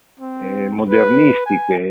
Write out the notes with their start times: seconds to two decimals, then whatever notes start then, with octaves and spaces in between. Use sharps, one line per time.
0.19 C4
0.89 B4
1.46 G#5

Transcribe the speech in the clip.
eh, modernistiche,